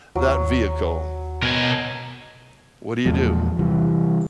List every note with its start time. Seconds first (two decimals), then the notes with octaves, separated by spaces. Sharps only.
0.15 D#2 F#3
1.43 B2 A#4 G#5
3.05 E2 A#2 F3 G#3
3.59 C3 E3 G3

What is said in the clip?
that vehicle. What do you do?